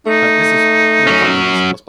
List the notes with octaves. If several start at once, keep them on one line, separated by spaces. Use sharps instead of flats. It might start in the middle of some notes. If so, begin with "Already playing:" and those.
A3 D#4
F#3 C#4